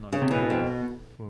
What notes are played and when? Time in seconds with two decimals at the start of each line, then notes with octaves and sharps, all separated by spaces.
0.12 C#3
0.22 C3
0.31 B2 E3
0.50 F2